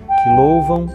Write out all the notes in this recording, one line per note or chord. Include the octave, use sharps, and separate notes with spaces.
G5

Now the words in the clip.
que louvam